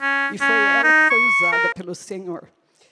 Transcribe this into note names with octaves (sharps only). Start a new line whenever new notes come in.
C#4
C#4
D#4
C#6
A#4